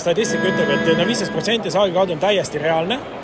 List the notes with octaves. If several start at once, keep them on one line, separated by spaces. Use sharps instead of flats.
D2 C#3 G3 E4 B4 G#6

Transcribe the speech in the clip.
statistika ütleb, et no viisteist protsenti saagikaudu on täiesti reaalne